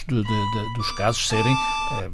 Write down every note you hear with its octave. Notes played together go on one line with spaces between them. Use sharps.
B5
D6
A5 D6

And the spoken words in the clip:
de, de, dos casos serem uh,